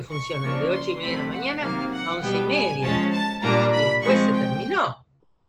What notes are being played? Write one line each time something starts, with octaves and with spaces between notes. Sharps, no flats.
C#6
C#3 F3 A#3 D4
C6
C3 F3 A3 C4 B5
F#5
C3 D#3 F#3 A#3 F5
F#5
B2 G3 B3 D4 G5
G#5
F3 G#3 C#4 A5
A5
A#2 G3 A#3 D4 A#5
B5
F3 G#3 C4 C#6
G5